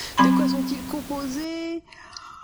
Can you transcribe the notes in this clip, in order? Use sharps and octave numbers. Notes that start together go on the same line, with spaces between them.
F#3 C4 B5 C6